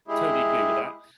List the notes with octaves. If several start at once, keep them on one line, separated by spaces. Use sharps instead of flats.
G#3 E4 G4 G#4